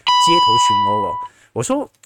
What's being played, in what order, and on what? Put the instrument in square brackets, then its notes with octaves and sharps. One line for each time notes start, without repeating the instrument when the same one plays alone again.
[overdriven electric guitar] B5